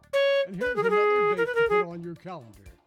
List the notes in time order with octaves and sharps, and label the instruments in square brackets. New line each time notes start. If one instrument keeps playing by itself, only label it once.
[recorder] C#5
B4
G#4
A#4
G#4
A#4
B4
A#4
G#4